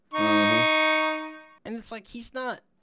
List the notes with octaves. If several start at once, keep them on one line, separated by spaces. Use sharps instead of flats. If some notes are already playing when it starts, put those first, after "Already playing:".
D#4 C#6